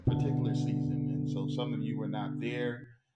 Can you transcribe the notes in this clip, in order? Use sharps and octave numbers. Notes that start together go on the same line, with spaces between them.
B2 D3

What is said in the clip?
particular season. And so some of you were not there,